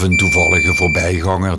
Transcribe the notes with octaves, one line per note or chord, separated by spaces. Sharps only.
D7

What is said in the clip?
een toevallige voorbijganger